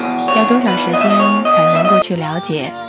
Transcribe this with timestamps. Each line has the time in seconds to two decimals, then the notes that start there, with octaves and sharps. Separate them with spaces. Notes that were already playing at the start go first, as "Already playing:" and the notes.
Already playing: E2 B2
0.28 C#5
0.67 B4
0.93 D#5
1.01 E5
1.10 D#5
1.20 C#5
1.45 D#5
1.76 E5
1.85 D#5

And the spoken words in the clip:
要多少时间才能够去了解